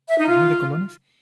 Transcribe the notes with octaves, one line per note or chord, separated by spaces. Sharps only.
E5
D#4
F4